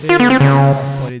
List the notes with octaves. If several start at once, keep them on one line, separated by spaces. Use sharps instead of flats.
F4
B3
C4
C#3